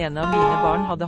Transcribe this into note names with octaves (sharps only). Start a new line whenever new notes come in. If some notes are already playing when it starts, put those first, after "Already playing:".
F4
G#3
D4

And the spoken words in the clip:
ene av mine barn hadde